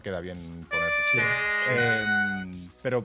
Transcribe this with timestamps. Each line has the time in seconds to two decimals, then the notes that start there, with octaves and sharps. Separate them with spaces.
0.72 D5
1.19 G#3
1.78 F#5